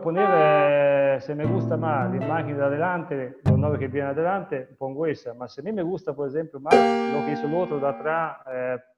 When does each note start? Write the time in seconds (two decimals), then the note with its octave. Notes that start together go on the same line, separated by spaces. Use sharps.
0.18 G4
1.44 A#2 A3 C4 E4
2.01 F#3
2.21 D#4 A4 E5
3.46 G2 B2 D3 G#3
6.71 A#3 G4 G5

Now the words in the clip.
poner, eh, si me gusta más la imagen de adelante, de un novio que viene adelante, pongo esa. Pero si a mí me gusta, por ejemplo, más lo que hizo el otro de atrás, eh,